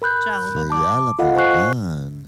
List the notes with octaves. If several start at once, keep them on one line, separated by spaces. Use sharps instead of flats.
A#4 B5 F#6 G6
A5 D6
F4 A4 D#5 F5 F#5
C5 G#5 C#6 F#6 C7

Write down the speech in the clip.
תשארו בבית. ויאללה בלאגן.